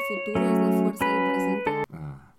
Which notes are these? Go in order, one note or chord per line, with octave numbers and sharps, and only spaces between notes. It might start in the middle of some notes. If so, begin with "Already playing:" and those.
Already playing: C#5
F#3 A3 C#4
F#3 C#4 B4
D3 G#3 A4